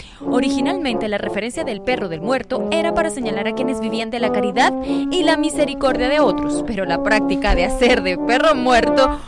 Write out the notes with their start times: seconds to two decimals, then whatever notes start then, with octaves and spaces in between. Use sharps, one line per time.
0.22 F#2 D3 F3 C#4
0.55 D2 D3 F#3
0.87 F#2 C#3 F3
1.21 A2 F3
1.54 A2 F3 G3
1.87 F#2 D#3 F#3
2.20 D#2 D3 F3
2.53 E2 B2 F#3 G#3
2.86 G#2 F3
3.19 F#2 D3 F#3 A3
3.52 D2 D3 F3
3.85 E2 C#3 E3
4.18 G2 E3 B3
4.52 G#2 F3 C4
4.84 F#2 D3 F3 C#4
5.18 F#2 D3 F3 D4
5.51 D2 C#3 E3 C#4
5.84 G2 E3 D4
6.17 D#2 C#3 F3
6.50 F2 D3 F3
6.83 E2 C#3 F3 C#4
7.16 E2 C#3 F3
7.49 F#2 D3 F#3 C4
7.82 G2 D3 F#3 C#4
8.15 F#2 D#3 F#3 D4
8.49 G2 D#3 F#3 D#4
8.82 D2 C3 F3 D4